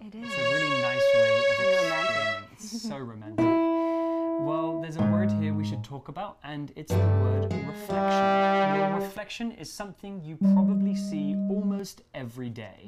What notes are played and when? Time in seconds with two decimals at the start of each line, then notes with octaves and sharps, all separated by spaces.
0.20 C#5
0.94 C#5
1.78 E5
3.38 E4
4.99 G#2
6.90 G2 G3 A3
7.51 G#3
7.90 G3 E4
10.41 G3 D#5